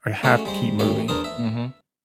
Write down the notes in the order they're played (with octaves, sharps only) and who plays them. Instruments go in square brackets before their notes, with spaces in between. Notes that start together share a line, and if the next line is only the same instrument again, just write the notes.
[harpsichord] G#3 A3 C#4 F#4 C#5 D5
G3 G#3 C5
B1 F#2 A2 G4 C#5 D5
E2 D4 A#4 C5 D#6
E5